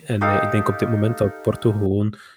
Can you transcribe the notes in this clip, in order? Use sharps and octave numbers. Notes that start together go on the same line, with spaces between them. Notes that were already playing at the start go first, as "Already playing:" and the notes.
D#4 G4 A4 F5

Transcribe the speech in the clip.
En ik denk op dit moment dat Porto gewoon